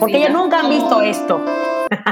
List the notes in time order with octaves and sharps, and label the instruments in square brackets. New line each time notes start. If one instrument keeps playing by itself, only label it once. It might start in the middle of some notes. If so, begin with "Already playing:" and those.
Already playing: [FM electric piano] E4
[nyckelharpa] F4
D4
[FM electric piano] F4
E4
[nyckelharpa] C4
[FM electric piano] F4
[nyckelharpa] D4
[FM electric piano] E4 [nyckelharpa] C5
[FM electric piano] E4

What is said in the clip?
Porque ellos nunca han visto esto.